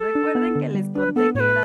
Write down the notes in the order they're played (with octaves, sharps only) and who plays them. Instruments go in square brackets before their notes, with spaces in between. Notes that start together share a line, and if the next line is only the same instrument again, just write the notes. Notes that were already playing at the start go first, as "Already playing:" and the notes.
Already playing: [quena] A4
[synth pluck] D4
B3
D3
G3
[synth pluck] D4 [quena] B4
[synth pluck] B3 [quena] A4
[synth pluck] A2 [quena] C#5
[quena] B4